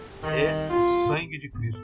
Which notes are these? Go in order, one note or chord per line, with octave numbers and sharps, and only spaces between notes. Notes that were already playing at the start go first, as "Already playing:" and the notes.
D#3
F4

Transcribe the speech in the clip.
é o sangue de Cristo.